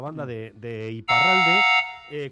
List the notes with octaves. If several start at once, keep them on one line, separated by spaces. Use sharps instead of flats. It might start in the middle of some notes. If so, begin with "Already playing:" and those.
F5 F#5 A#5 E6